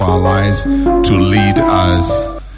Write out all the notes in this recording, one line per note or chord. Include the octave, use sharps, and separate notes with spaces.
G#4
C#5
C#4
F4
D4
G5
E4
F5
D5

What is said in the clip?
our lives to lead us